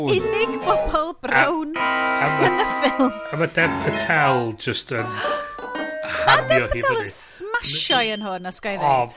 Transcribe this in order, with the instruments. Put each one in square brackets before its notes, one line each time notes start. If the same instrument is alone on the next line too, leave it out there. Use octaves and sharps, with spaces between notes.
[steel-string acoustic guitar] B3 F#4 A4 A5
C4 C#4 A4
C#3 F#3 C#5 D#5 G5 G#5
G2 B4
[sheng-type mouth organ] C4 B5 [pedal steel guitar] D#4 E4 A#4
[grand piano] C#2 F#2 C#4 A5
F#3 G#3 A3 E4
A6 A#6 D#7 G7
C5 F5 G5 A5 B5
[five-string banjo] F#4
D5
B4
D#4
D#5
C5
[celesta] G7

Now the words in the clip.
Yr unig bobl brown a, a yn y ffilm. A mae Dev Patel just yn hamio hi fyny. A Dev yn smasio i yn hwn, os gael ei ddeud.